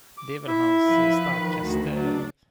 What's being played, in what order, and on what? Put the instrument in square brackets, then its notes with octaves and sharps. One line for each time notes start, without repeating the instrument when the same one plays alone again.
[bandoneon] D6
E4 E5
[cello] F3 B4
[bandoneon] D#3
[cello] D2 F#4
[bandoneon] F#3 [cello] D4